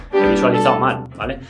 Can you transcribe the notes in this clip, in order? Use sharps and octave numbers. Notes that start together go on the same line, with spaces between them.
G3 B3 D4 G4
A4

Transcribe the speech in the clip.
he visualizado mal, ¿vale?